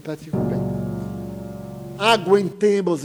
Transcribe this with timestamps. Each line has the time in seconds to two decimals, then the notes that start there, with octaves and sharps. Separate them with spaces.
0.33 C#2 A#2 F#3 G#3